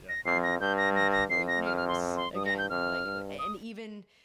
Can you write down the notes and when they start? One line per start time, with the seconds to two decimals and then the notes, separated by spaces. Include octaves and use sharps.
0.09 A#6
0.25 F2 C7
0.43 A#6
0.60 G2 G6
0.77 A#6
0.95 A#6
1.12 A#6
1.30 F2 C7
1.48 A#6
1.65 F6
1.77 F6
1.88 C6
2.17 C6
2.34 G2 D#6
2.46 A#6
2.58 G6
2.70 F2 F6
3.04 G2
3.39 D#6